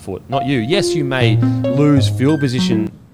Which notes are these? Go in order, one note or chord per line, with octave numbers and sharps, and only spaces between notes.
F5
F4
A#2
C4
C#5
G#2
G6
F#3
E4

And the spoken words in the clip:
foot, not you. Yes, you may lose field position.